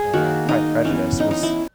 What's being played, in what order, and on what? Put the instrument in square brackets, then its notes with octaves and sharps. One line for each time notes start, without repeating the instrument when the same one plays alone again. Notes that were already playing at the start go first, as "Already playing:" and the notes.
Already playing: [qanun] G#4
D#3 A#3 F#4
D#4
E3 B3 C#4
D#4
D#4
E4